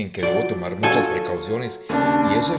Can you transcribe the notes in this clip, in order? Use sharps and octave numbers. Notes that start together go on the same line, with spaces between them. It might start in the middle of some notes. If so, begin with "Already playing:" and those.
F3 F#3 D5
F#3 F4 A4 C#5 G#5
D#2 C#3 D4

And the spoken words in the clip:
en que debo tomar muchas precauciones y eso es